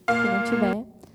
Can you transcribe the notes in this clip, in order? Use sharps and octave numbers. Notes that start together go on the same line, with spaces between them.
A#2 F5
A#2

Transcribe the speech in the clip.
Quem não tiver,